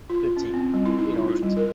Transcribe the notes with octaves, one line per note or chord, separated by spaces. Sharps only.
F4
C#4
C4
G3
E4
D#4
F4
G3
A#4